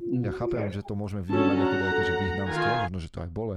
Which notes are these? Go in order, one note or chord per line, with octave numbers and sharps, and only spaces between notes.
C#4 D4 F#4 A4 A5
F#5 A#5
A4
D#3 F4 G#5